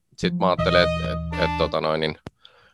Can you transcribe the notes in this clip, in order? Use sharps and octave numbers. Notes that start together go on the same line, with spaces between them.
F3 F#3
D#2 A#2 E3 D#5
D4 A5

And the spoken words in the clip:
sitten mä ajattelin, että et, et, tota niin,